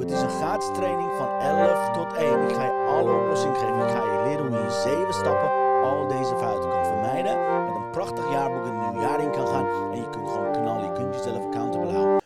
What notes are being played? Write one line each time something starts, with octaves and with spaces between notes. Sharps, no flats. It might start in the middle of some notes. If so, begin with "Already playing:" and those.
Already playing: F2
G3 G4 C5
G2
G2
G3
G3
G2
G3 A#4 D5
A#2
A#2
G3 G4 C5
G3
A#2
G3 G4 C5
A#2
A#2
G3 A#4 D5
G3
A#2
G3 A#4 D5
G2
G2
G3 G4 C5
G3
G2
C3
F3
F2
F2
C3
F3
F3 F4 A#4
A#2
A#2
F3
F3
A#2
D3 F4 A#4
G3
G2
G2
D3
G3
D3 D4 G4
F3
G2
G2
D3
F3
G3 D4 G4